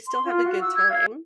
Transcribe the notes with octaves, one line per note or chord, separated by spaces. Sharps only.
C6
F4
F#4
E6
G#6
F5